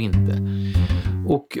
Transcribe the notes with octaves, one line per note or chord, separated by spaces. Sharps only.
G2
F2
F2
F#2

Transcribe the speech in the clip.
inte. Och